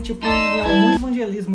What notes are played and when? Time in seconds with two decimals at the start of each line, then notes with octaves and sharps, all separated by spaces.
0.23 D#4 D5 A5 C6 E6
0.66 E3 G3 E4 A5 G#6